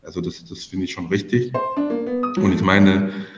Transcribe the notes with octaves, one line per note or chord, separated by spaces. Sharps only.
C5
D4
A#3
B3
D#6
F#3
A3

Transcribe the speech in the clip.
Also das, das finde ich schon richtig. Und ich meine,